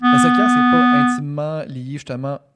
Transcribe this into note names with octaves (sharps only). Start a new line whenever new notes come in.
B3